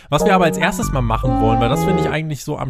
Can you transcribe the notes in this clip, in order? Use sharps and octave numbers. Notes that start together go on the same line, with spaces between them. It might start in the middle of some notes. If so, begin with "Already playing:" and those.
F#3 A#4 D#5 G#5
A5 B5 F#6
G1 D6
C4 C#4 C5
D#2 E3 G#4